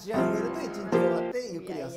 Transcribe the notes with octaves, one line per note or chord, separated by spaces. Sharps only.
C2 C3 F3
F3 A#3 G4 C5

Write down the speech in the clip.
試合を終えると一日終わってゆっくり休むっていう。